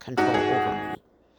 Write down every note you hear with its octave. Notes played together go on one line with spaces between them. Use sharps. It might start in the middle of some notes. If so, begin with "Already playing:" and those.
G#2 F#4
G#4